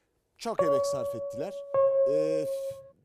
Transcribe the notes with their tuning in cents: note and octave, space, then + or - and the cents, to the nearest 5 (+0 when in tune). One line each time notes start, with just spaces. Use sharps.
C#5 +25
C#5 -35